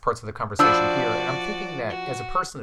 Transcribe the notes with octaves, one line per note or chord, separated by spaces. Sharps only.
F3 D4 F#4 D5 B5 E6
F#4